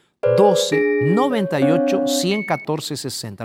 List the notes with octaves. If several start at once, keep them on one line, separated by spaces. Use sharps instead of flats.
G#4 B4 C5 D5
D4 G#4 A#6 D7
C#5
C4 D4 C#5 F5
C#7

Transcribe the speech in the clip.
12 98 114 60.